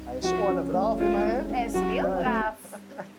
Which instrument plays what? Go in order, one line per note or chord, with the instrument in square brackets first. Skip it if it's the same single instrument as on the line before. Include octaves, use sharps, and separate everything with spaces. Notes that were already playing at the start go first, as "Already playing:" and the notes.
[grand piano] F3 [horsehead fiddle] F#4
[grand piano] C#4
A3
[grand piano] G#3 [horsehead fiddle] F4
[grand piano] E4
C#4
[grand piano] F#3 [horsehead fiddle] F#4
[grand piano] C4
A3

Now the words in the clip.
Hij is gewoon een braaf in mij, hè? Hij is heel braaf.